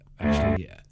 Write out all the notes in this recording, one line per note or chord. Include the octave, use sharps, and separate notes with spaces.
D2